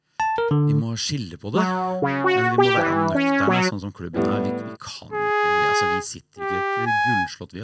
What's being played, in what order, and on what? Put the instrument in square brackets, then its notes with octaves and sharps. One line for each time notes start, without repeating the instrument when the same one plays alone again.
[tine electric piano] A5
A#4
D3
[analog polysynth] F#3
C#3
F#4
G4
E3
C#4
F#3
[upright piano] A2 G3 E4 [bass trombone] B3
[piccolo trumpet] G#4
G4
G#5